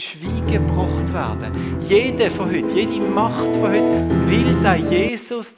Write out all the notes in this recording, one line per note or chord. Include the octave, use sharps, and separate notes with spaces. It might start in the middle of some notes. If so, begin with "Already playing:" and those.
E1
E2 D3
E1
E2 D3
F2
C3 F3
F2
C3 F3
A1
G#2 G#3 B3
A1
G#2 G#3 B3
A2
G#3 C4 G#4 B4
A2
G#3 C4 G#4 B4
B2
B3 E4 A4
B2
B3 E4 A4
E2
C3 F3 G#3
E2
C3 F3 G#3
A2
G#3 D4